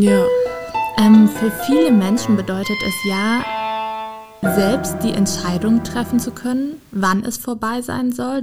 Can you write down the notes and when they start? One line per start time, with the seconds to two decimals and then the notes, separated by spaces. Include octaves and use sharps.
0.07 B4
0.46 E5
0.74 A5
0.97 A3
1.13 D4
1.35 E3
1.59 F5
1.71 B4
1.88 D#3
2.06 E4
2.17 A2
2.64 C6
3.40 A3
4.44 E2 D#3 F#3 G3 C#4 F4 B4 E5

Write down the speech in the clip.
Ja. Ähm, für viele Menschen bedeutet es ja, selbst die Entscheidung treffen zu können, wann es vorbei sein soll.